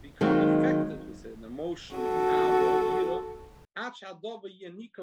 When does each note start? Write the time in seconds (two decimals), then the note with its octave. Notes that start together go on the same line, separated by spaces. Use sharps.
0.21 D#3 F#3 G#3 A#3 C4
1.95 F#4 A4